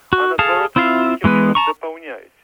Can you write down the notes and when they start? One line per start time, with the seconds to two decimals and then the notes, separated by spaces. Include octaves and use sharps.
0.13 F#4
0.39 G#4 A4 F5 A5
0.76 C4 E4 F4 E5 F5
1.24 E3 G#3 B3 B4
1.55 A5 A#5 C#6